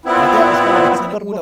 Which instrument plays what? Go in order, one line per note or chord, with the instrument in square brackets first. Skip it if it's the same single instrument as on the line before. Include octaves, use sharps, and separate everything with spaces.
[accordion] A#2 B3 C4 E4